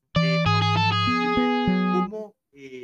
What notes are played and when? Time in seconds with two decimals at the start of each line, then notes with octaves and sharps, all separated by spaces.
0.16 E3 D5
0.46 G#2 G#4
0.62 G#4
0.76 F3 A4
0.92 G#4
1.07 B3
1.37 B3
1.67 F#3